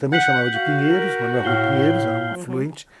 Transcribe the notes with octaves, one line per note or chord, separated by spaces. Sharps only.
F#5 F#6 G6 B6 F#7
F#4 F5
A#4
A2 F5 F6 C7 G7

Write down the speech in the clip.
também chamava de Pinheiros, mas não é o Rio Pinheiros, era um uhum.